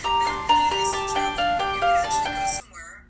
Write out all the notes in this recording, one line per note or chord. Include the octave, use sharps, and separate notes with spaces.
G4 A#5
D4 C6
D4 A#5
G4 A#5
G4 A5
D4 G5
D4 F5
G4 G5
G4 F5
D4 A5
D4 G5